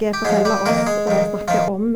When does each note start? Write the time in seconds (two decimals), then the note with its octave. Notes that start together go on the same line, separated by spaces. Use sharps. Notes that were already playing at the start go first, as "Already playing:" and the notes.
0.14 G4
0.25 G#2 F3 G#3 G#4
0.45 G3 G4
0.66 F2 D#3 A#3 A#4
0.87 G#3 G#4
1.07 F2 D#3
1.48 D#3 F3 F4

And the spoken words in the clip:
eh, fortelle oss og snakke om